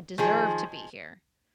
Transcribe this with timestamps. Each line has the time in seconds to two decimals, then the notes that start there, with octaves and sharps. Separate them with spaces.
0.18 D#3 F3 G#4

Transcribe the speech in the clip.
deserve to be here.